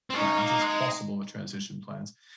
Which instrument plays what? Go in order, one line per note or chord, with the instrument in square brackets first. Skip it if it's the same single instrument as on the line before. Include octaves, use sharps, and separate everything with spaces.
[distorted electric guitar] C4
[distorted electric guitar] C#4 [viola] D#4
[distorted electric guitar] A#3
G#3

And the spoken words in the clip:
plans. It's possible with transition plans.